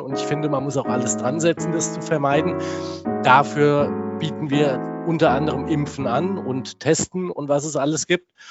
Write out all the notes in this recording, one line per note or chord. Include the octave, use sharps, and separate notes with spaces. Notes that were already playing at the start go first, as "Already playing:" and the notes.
C#3 G#3 D#4 F#4
A2 G#3 D#4 F#4
E3 A3 D#4
F#2 D#3 F#3 C#4 E4
A2 G#3 D#4 F#4
G#2 F#3 A3 C#4
E3 A3 C4 D#4 F#4
E2 D#3 A3 C4 F#4
G#2 F#3 C#4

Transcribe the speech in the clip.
Und ich finde, man muss auch alles dran setzen, das zu vermeiden. Dafür bieten wir unter anderem Impfen an und Testen und was es alles gibt.